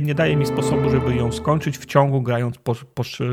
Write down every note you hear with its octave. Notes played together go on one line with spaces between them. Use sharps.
D#2 C3 A4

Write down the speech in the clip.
nie daje mi sposobu, żeby ją skończyć w ciągu, grając po, po,